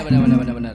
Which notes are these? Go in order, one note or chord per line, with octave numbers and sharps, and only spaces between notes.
C3 C4
A#3